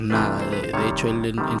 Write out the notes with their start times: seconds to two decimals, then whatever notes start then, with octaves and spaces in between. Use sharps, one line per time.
0.10 C3 E3 A3 D4 F4 B4
0.42 C5
0.52 B4
0.63 C5
0.73 C3 D#3 G3 C#5
1.38 C3 D#3 G3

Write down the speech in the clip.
nada. De, hecho, él en,